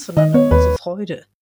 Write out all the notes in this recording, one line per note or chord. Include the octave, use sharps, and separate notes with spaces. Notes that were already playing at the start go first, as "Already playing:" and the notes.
D#3 D#5
B3 C#5
D#2 B4